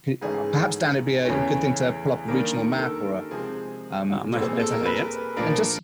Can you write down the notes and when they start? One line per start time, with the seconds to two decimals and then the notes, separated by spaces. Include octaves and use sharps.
0.22 G#2 E3 A3 C#4 G#4
1.25 E2 C#3 E3 A3 C#4
2.28 D#3 G3 A#3 D4 A#4
2.71 A#4
2.79 A4
3.31 C3 F3 G#3 C4 G#4
4.34 A#2 G3 C4 A4
4.47 G#4
4.60 A4
4.72 A#4
4.86 B4
5.36 A#2 F3 A#3 D4 A#4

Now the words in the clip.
can, perhaps Dan, it'd be a good thing to pull up a regional map or a. Um, uh, most definitely, yeah. And just,